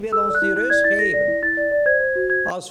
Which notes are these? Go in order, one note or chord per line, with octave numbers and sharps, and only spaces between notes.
A4 E6
D5
F#6
E4
E4 F#6
D5 G#6
E4 A6
A4 A#6
D5
E4
E4 A6
D5
D5
C5 G#6
C5
F#4
C5 G#6